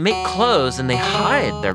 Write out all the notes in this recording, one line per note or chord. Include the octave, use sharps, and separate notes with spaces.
D#2 F#3
F3
D#2
D3
F#3
G3
D3 G#3
D#2